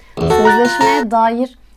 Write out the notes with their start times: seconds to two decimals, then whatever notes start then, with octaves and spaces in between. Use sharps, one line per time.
0.17 A#1 E2
0.30 F#4 A4 A5
0.45 A#5 F#6 A6
0.65 F4
0.81 F4 A4 A#5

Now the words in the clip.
Sözleşmeye dair